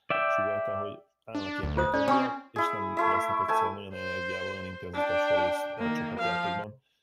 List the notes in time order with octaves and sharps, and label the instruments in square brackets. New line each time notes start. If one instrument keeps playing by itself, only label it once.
[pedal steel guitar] D5 E5 G5
[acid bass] D4
D2
[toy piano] F4 C5 D#6
[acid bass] C#4 [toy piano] D5
[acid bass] C4 [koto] C#4 [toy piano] C#6 D#6
[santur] E4 G#4
A3 E4 E5
A3 G#5 E6
[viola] C5
D4 G5
D#3 A#3
F3 F5